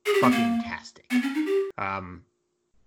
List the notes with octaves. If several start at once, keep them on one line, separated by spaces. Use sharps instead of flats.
G#4
G4
B3
A#3
B3
C#4
D#4
G4